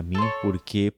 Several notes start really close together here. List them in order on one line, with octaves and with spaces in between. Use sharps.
A4 C6 C#5